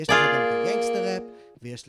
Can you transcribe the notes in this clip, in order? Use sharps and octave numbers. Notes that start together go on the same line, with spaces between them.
A#3 F4 G#4 D5